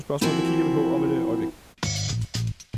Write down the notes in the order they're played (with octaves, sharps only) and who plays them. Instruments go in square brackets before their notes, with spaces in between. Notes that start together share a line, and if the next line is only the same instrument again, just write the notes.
[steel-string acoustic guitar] E3 F3 A#3 C4 E4 F#4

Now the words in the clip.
spørgsmål, det kigger vi på om et øh, øjeblik.